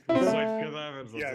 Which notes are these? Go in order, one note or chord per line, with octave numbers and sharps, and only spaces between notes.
E4
C4
F#3
A3